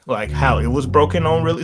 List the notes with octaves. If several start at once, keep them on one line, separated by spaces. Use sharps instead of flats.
D2 A#2
F#1
A#2